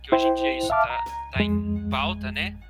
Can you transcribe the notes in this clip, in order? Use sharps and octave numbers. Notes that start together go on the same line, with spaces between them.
E4 C5 G5
E5 F5 A5 D6 F6
A#5
F2 G#3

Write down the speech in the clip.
Que hoje em dia isso tá, tá em pauta, né?